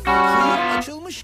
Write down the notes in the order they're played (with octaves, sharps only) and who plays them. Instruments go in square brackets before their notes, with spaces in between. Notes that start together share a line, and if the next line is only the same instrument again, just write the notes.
[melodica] G3 C#4 [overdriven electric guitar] F#4
[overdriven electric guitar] B3 F5
[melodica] F4